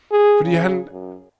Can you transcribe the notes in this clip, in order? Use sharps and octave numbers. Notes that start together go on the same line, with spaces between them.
G#4
C#3
F#2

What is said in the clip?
Fordi han